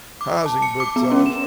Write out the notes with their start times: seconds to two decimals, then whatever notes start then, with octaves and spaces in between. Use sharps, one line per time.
0.21 D6
0.46 A5
0.62 C#7
0.80 D6
0.96 B3
1.12 C#4
1.26 E7